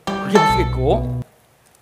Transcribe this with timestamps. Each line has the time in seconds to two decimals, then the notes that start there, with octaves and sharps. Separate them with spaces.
0.07 G3 G4
0.35 A4
0.49 B1
0.90 B2